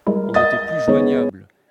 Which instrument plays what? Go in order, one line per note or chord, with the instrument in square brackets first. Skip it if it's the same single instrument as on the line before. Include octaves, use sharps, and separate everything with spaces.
[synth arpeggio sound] G3 G#3 E4 [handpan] A#4
[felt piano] D#5 D#6 A6
[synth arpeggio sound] D#3 G#3 D#4 [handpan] B3 G#4 C#5